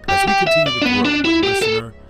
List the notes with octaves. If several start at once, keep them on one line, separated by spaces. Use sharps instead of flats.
G4
G4
E5
D5
D4
B3
D4
E4
G4
A4